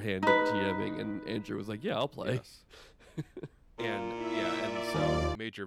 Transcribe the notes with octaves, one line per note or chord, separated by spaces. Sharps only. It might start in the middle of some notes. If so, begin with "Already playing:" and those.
D#4 B4
A#2 F4
E4 E5
D5
D#2 D#4 F4